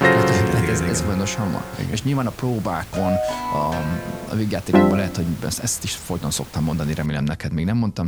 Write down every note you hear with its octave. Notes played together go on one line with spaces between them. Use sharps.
C#3 F#3 F4 A4 C5 A#6
D#5 F5 F#5
B3 D4 E4
B2 F3 A3
F3 G3 C4 D4 F4 E5